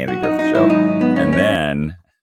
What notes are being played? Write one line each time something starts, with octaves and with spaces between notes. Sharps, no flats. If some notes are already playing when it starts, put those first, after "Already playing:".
Already playing: F#2
F#4
D#4
D#4
G#2 D#3 F#3 E4
D#4
B3
C#4
C#4